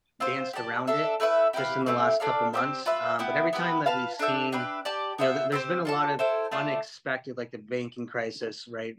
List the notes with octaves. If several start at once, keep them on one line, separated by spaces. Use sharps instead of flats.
C4 F4 C5
G4 D5 A5
D4 A4 E5
A3 E4 B4 E5
E4 G4 B4 F5
A3 C4 E4 G4
D4 A4 D5 F5
C4 E4 G4 C5
F4 B4 E5
B3 E4 G4
B3 E4 G4 B4
F4 B4 F5 A5
D4 A4 E5 G5
D4 G4 B4 E5
G4 D5 A5
B3 F4 C5 E5
C4 G4 C5
F4 A4 D5 A5
E4 A4 C5 G5
A3 D4 F4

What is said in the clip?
danced around it just in the last couple months. Um, but every time that we've seen, you know, th- there's been a lot of unexpected, like the banking crisis, right?